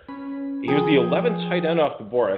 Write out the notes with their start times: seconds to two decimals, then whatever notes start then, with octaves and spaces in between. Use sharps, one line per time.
0.08 C#4 B4 B6
0.68 F3 G#4 G5 G6
1.65 F#5